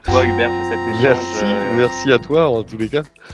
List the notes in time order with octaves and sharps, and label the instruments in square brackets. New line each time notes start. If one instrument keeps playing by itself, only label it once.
[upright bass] F#2 [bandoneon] C4 A#5 [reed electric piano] F4 F#5 G5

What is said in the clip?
toi, Hubert, pour cet échange. Merci, euh, merci à toi, en tous les cas.